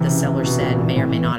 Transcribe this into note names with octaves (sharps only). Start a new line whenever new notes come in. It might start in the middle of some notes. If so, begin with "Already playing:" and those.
Already playing: C3 E3
C#3
C3
B2
A#2
A#2
A2 E3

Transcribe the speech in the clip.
the seller said may or may not